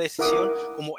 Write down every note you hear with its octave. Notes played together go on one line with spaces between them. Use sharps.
E4 A#4 E5 F#5 D6 D#6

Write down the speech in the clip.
decisión, como